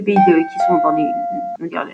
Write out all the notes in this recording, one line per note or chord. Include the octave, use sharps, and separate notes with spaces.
G5
F5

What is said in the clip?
pays qui sont dans les,